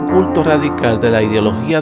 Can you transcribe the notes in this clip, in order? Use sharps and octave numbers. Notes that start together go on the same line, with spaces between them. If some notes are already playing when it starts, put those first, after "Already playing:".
Already playing: D3 F3 C4
F2
C4
F3
D3
F2
A#3
F3
A2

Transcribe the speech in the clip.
culto radical de la ideología